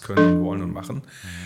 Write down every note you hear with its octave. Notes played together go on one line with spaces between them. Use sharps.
F3 D4 A4